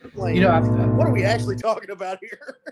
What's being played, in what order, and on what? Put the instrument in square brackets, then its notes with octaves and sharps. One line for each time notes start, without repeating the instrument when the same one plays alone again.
[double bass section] B1 A2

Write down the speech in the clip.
Like, You know, I, I, what are we actually talking about here?